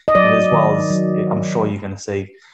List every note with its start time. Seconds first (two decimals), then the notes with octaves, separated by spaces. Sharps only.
0.08 D#5
0.15 F#3 D5
0.52 D#3
0.90 F#3